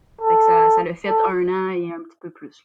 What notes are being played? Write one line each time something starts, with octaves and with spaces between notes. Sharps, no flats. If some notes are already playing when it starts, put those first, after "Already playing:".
A4
A4